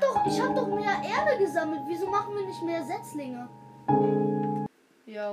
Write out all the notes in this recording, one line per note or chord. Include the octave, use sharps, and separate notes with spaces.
G#5
D#3 G#3 D4 G5
G#5
G#5
G#5
G#5
A#5
D3 G#3 C4 G#5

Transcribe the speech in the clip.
freaking doch, ich hab doch mehr Erde gesammelt. Wieso machen wir nicht mehr Setzlinge? Ja,